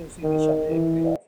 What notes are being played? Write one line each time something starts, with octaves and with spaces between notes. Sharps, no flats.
D#3
E3